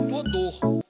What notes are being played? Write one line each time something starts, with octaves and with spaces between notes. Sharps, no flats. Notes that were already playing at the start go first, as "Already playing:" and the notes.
Already playing: B2 A3 C#4 E4
C#2 F#6
B2 A3 C#4 E4